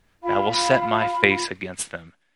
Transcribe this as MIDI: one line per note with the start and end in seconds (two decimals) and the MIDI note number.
0.23 1.43 65
0.23 1.43 77
0.23 1.43 83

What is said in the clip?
And I will set my face against them.